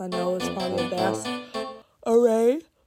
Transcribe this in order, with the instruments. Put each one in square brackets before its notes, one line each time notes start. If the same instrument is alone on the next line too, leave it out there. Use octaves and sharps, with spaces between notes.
[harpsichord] A3 C4
[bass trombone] F2 [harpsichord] B3 D4
[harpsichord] C4 E4
[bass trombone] G2
[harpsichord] B3 D4
[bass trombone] A2 [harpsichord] C4 E4
[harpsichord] B3 D4
A3 C4